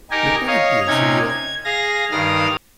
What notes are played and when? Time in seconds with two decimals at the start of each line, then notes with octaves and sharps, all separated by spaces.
0.11 D#4 G4 A#4 D#5 G#5
0.47 C#5 D#5 F5
0.87 C3 C#4 D#4 G#6
1.29 G#6
1.65 G#4 F5 A#6
2.11 G2 D#3 F5 D#6 F6